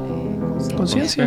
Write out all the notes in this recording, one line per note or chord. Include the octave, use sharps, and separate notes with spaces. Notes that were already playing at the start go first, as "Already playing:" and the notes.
Already playing: C2 C3
E2
G#3
E2
C3
E2
G#3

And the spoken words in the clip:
Eh, conciencia. Conciencia.